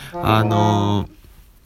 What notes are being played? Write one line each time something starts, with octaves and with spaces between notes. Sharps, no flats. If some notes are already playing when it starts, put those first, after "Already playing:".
F3
E2
G#2
F3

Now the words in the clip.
あの、